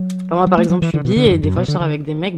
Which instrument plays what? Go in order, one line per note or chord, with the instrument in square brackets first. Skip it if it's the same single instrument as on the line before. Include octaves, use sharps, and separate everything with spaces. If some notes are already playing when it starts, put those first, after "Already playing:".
Already playing: [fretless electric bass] F#3
F#3
A3
F#3
E3
D3
B2
D3
A2
F#2
F#2
B2
D3
D3